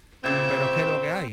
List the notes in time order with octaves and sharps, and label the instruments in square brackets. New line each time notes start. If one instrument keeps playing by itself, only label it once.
[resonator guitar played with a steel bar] A#2 C#3 [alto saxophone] C4 [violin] E5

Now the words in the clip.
Pero es que es lo que hay.